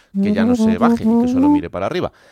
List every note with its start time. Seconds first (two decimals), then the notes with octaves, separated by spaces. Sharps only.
0.14 G3
0.25 G#3
0.36 A3
0.47 B3
0.58 A3
0.79 A#3
1.03 A3
1.11 A#3
1.22 B3
1.33 C4
1.43 D4